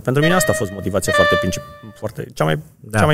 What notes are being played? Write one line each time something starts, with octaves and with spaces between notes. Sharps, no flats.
D#5
D5
D#5
D#5
D5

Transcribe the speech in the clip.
Pentru mine asta a fost motivația foarte, princip- foarte cea, mai, Da, da, cea mai